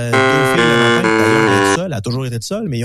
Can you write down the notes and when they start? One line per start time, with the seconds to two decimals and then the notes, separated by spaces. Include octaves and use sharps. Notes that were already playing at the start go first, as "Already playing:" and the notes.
0.13 C3
0.57 A#2
1.04 A2
1.48 G2